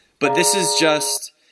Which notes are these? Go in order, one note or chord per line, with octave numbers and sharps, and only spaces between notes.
G#4 D5 F5 A#5